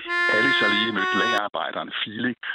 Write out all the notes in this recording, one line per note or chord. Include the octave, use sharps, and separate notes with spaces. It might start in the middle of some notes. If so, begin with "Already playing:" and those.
F4
F#4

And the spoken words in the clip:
Alice har lige mødt lagerarbejderen Felix